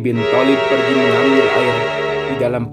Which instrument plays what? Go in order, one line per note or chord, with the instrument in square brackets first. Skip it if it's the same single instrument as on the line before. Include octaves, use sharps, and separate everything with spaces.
[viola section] G4 G#4 A#4 C#5 E5 A#5